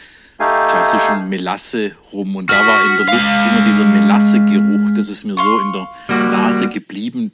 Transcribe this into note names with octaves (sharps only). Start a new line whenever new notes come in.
A3 D#4 G4 F5 G#5
F#4 F6 B6
G#3 F5
F5 C6 C#6
G3 A#3 F#4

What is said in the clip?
klassischen Melasse rum und da war in der Luft immer dieser Melasse-Geruch, das ist mir so in der Nase geblieben.